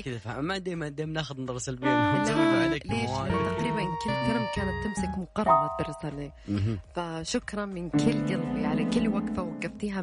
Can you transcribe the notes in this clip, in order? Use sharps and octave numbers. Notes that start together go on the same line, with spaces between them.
D4
E4
G#2 G#5
F#2 F3 F#3 A3 E4 A#4 C#6
D#3 E3 A#5
C3 D5
C2 F#2 G#4 A#5
D#2 F#3 G3 G#5
E5 F#5 G5 A#5 C6 D#6
D3 F3 G#3 A3 B3 C4